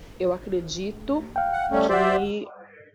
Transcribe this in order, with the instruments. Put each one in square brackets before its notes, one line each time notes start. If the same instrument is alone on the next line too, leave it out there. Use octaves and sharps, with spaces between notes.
[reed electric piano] F5 G5
[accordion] F#5
G3 A3 C#4
[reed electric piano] G4 F#5 [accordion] C5 D5 E5